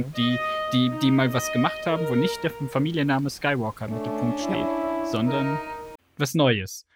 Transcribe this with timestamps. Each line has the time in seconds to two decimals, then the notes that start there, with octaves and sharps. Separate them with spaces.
0.17 D#5
0.91 D#4
1.30 D#5
1.90 A#4
3.90 A3 C#4 D4
4.41 E4
5.27 D#4 A#4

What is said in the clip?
ja. Und die, die, die mal was gemacht haben, wo nicht der Familienname Skywalker im Mittelpunkt steht, sondern was Neues.